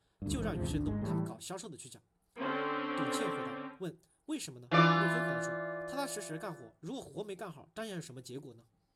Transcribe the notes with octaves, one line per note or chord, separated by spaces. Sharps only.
D2 G2
A1 G#2
E2 G#2 C3 F3
G#1 D2 D4
G#1 G#2 G#3
A2 E3 G3
D3 C4 C#4
E3 F4 D5